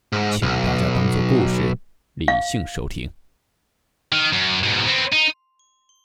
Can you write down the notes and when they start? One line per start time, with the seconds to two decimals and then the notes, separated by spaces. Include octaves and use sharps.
0.13 G#2
0.42 B1
2.28 F5
4.13 D#3
4.33 F#2
4.63 G#2 B2
4.87 B3 C4
5.13 D#4